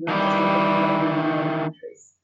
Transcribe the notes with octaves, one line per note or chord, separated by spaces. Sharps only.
D#3 E3 G3 G4